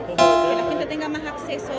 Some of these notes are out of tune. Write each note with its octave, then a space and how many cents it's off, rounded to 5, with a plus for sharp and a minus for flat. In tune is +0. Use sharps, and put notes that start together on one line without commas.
F4 -10 E5 +0 G5 +45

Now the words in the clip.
que la gente tenga más acceso